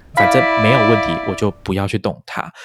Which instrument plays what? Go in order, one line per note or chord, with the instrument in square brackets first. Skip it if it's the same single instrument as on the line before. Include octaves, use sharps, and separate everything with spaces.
[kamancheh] E4 D5 [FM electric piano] F5 B5 B6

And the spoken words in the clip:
反正没有问题，我就不要去动它。